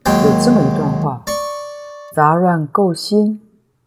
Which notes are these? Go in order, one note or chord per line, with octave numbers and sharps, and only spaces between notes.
D#2 F#3 G#3 G5
D5 C#6